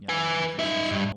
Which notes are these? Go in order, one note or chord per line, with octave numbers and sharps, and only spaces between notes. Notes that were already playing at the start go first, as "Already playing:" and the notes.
B4 G#5
D#4 E5
G2